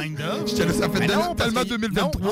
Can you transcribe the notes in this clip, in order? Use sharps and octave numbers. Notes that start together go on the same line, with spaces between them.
D3 G#3 B3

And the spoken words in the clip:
Kind of. Ça fait Ben de- non, parce tellement que- 2023.